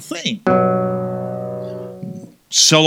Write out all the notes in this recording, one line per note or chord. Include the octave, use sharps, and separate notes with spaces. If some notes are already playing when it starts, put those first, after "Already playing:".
G2 B2 F#3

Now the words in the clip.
thing. Sell